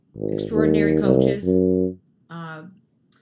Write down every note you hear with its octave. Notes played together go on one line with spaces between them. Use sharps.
G#1
D#2
C2
F#2